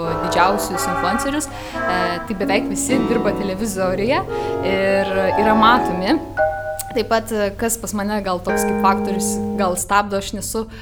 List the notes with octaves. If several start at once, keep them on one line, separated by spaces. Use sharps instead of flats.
G#2 E3 G3 A3
C#4 G4
G#2
A#3 C4 E4
A#2 D#3 C#4
E3 F#3 A3 D#4 F#4
F2 C3
F#2 A#2 C#3 G#4 A#4
B3 C4 F#5
F#2 D5 G#5
E2 C#4 E4 F#4 G#5 A5
D#5 G5 F#6
G#3 A#4 G5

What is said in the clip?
didžiausius influencerius, e, tai beveik visi dirba televizoriuje ir yra matomi. Taip pat, kas pas mane gal toks kaip faktorius, gal stabdo, aš nesu